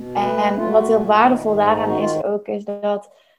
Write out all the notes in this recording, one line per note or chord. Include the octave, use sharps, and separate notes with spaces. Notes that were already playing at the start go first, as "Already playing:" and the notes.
Already playing: B2
A#4
A3 B4
A3
F4
F#4
A#2
D#3
G#2
D#4
D#3
F#4
F4